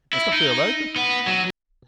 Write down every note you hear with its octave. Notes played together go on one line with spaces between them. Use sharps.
E4
D#4
B3
F#3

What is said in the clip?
Is toch veel leuker?